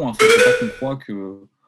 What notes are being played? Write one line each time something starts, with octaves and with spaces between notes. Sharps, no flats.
A4
A#4
B4